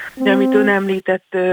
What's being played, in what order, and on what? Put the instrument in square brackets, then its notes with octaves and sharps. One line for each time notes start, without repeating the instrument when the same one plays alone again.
[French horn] C4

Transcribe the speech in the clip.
De amit ön említett